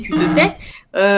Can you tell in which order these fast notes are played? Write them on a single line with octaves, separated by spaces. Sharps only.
D#4 F3 E4